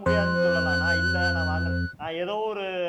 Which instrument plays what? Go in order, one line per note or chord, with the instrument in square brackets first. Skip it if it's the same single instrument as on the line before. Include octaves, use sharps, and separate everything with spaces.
[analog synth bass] F2 [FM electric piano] C5 [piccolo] F#6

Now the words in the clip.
முடியாதுன்னு சொல்லலாம். நான் இல்ல நான் வாங்கல. நான் ஏதோ ஒரு